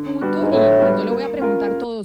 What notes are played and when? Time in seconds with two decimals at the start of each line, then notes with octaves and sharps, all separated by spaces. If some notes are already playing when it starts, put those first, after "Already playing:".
Already playing: D3
0.21 G3 B3 D4 F#4
0.42 G#2
0.51 A2 D3
0.80 G3 B3 D4 F#4
1.10 A#3
1.39 C#4 F4 A#4
1.68 A#3